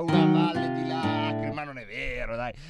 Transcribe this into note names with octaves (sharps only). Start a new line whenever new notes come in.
D#3 F#3
C3 F4
A2 D4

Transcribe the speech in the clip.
Una valle di lacrime, ma non è vero, dai.